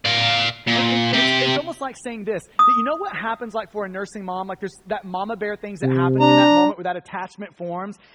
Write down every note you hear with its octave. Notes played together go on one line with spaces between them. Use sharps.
D5 F5
A#2
C3 G4
D#6
C3
D4 A#5